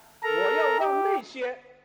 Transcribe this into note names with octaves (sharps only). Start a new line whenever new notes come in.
A4 A#4 A#5
G4